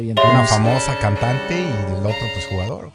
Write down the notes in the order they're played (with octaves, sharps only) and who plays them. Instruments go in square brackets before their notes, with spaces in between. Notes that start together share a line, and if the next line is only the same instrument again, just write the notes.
[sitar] G#3 [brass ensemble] G4 [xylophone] C#5 E5 C6 [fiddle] F5
[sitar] C#3 D4 [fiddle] A4 A5
[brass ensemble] G#2 E3 G3 [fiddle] F#4 A4
[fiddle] F5 A#5